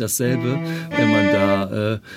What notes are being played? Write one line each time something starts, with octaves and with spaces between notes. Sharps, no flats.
E3
D4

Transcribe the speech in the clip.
dasselbe, wenn man da äh,